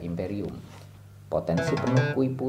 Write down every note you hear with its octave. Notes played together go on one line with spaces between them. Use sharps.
E3
D#3
G2
B2
D3